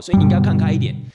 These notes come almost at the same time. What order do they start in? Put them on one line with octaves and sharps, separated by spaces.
G3 G2 D3 B2